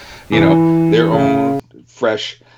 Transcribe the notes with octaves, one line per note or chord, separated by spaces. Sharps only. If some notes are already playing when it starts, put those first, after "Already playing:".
E3
C#3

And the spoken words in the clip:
you know their own fresh